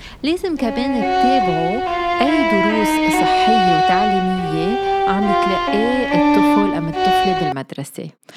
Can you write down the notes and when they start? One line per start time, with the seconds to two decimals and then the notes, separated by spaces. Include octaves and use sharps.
0.59 C#4
1.02 F#4
1.44 F#4
1.87 F4
2.29 E4
2.72 D#4
3.13 F#4
4.42 G4
5.25 F4
5.67 C#4
6.11 D4
6.96 F#4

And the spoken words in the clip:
لازم كمان تتابعوا أي دروس صحية وتعليمية عم بتلاقيه الطفل أم الطفلة بالمدرسة.